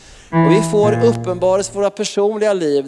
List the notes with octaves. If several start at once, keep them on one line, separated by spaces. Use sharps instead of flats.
E3
A#2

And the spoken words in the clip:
Och vi får uppenbarelse för våra personliga liv.